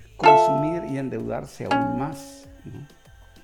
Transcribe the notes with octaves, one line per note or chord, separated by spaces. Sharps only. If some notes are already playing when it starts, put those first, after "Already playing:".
F4 A4 E5
C#4